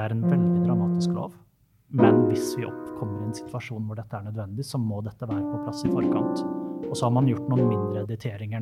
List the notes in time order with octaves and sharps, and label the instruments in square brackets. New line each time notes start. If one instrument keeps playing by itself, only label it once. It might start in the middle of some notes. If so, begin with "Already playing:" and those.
[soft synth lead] F3
[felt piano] B3 D#4 F4 F#4 G#4
[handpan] D4
F#3 G#3 C4 C#4 F4
C4 D4 E4
A#4
D4
F#3 F#4 G#4 C5